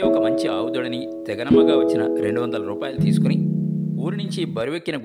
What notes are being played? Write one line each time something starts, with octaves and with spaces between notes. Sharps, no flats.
B3 E4 G#4 C#5 E5
B3 E4 G#4
D#3 F#3 A3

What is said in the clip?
ఒక మంచి ఆవుదొడని తెగనమ్మగా వచ్చిన రెండు వందల రూపాయలు తీసుకుని ఊరి నుంచి బరువెక్కిన